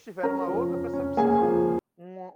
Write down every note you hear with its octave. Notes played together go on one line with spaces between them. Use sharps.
C#4 A#4 A#5
F3
C#4
C#4
A#3 G#4 G#5
F3